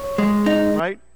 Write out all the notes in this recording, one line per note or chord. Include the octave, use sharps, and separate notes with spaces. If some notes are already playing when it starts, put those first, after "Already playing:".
Already playing: C#5
G#3
D#4